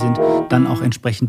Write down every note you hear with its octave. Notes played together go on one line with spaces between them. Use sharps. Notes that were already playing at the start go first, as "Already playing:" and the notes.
Already playing: D#3
E2 B2 A#3 E4 A#4
E3